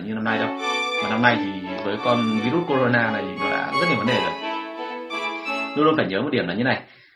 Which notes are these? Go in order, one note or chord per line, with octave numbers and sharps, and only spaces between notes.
C#4 F#4 A4
B3 F#4 A4 D6
B3 E4 G#4
D4 A4
C#4 E4 A4
D4 F#4 A4 D6
B3 F#4 A4
C#4 G#4
C#4 G#4
C#4 G#4 C#6
C#4 G#4 C#6
A3 C#4 G#4 B5
A3 E4 A4
B3 E4 A4
A3 E4 G#4 D6
A3 C#4 G#4 E6